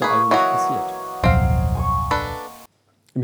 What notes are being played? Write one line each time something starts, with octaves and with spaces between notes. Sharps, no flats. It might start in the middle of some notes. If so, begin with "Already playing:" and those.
A#3 G#4 B4 C#6
E3 F#3 F#4 C#5 D#5 F#5
D1 B1 F2 C4 F5
G#5 C6 C#6
D4 A4 B4